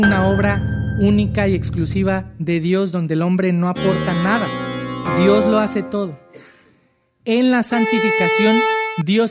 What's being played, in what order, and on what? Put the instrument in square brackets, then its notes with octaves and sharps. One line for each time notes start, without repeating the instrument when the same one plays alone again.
[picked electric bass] D#1 G#2 [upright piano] G6
[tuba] D#2 [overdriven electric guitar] C4 [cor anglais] C#4
[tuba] B1
[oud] F2 [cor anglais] F4
[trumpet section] A4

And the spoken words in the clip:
una obra única y exclusiva de Dios donde el hombre no aporta nada. Dios lo hace todo en la santificación Dios